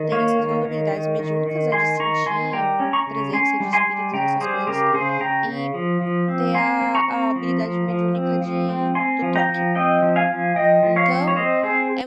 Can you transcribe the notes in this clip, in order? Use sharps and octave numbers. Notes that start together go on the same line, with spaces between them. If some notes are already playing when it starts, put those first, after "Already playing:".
Already playing: D#3
A#3 C#5 F5
D#3
D#3
D#3
D#3
D#3
D#3 G#5 C6
D#3 A#5 C#6
D#3 G#5 C6
G3 G5 A#5
C#4
A#5 C#6
C#3
C#4 G#5 C6
G3
G#5 C6
G3
C#3 G5 A#5
G3 G#4 C5
C#3 G4 A#4
C#3 G#4 C5
C#3 G5 A#5
C#3
F3
F3
C4
C4 G#5 C6
C4
A#5 C#6
C4
F3
F3
F3
C4
F3
C4
C4 G#5 C6
F3
G5 A#5
F3
C4 D#5 G5
F3
F5 G#5
F3
F3 D#5 G5
F3
C#5 F5
C4
C#5
C4 C5 D#5
C4 G#4 C5